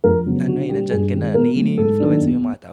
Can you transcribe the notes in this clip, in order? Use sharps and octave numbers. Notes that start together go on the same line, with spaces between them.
F2 A#4
C#3 F#3 B3
D3 F#4
G3 C4 G4
G2 G#4
D#3 G#3 C4
B2 A#4
F#3 A3 C4
G#2 A4
D#3 F#3 A#3 D4
E2